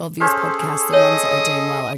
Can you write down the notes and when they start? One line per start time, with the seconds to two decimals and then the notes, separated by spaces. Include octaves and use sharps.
0.20 C#4 G#4 A4 C5 F5
0.93 C#5 D#5